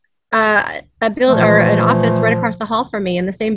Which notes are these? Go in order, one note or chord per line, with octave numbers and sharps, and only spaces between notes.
A#2 E3 F3 A3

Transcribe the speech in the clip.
uh, a build or an office right across the hall from me in the same